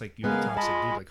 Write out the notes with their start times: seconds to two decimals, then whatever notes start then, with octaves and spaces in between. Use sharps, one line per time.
0.24 C#3 G#3 B3 A#4 B4 F5 G#5
0.57 G#3 F4 D#5 A5 B5